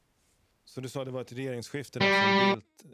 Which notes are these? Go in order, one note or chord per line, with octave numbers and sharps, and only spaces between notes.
G3